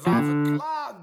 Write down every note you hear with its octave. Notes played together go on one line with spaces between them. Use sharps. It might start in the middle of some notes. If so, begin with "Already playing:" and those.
F3
A#2
D3